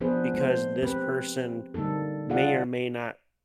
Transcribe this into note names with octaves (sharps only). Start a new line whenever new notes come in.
F3 B3 D4 G#4 B4 C5
G#3 C5
C4 G4 B4
D3 G3 A#3 D#4 A4
F4 G#4 A4 D5 F5 F#5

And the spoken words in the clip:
because this person may or may not